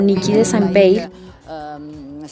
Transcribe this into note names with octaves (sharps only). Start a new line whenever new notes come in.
F#3
C3
D4
F#3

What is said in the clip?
Nikki de Saint-Père,